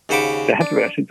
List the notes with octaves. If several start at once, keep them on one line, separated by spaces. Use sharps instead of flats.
D#2 C#3 C5 F#5 B5 D6
D4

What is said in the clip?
det er helt vært sin